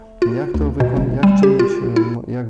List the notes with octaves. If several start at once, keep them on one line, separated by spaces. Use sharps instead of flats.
F4
D2
B2
G1
G3
G4
F4
E4